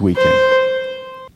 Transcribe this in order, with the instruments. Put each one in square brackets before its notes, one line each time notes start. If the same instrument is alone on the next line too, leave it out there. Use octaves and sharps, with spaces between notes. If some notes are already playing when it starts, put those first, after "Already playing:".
[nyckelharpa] C5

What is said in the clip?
weekend.